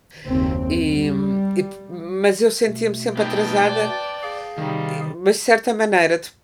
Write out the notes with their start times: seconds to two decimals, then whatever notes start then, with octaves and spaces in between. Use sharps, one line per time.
0.25 F#1 D#2 C4
0.87 G3
2.66 B2 A3
3.17 B3 D#4 G4 B4 G5 A5
3.69 D5
4.23 G#4 F5
4.58 C3 D#3 G3